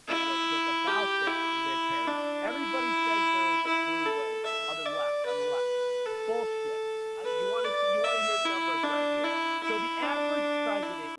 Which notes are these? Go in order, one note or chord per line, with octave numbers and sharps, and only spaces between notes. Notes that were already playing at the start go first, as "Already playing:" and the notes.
E4
G4
E4
D4
E4
E4
A4
E5
D5
B4
A4
B4
D5
E5
E4
D4
E4
E4
D4
E4